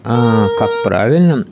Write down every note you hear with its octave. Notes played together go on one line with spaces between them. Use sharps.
A#4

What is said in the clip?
А как правильно?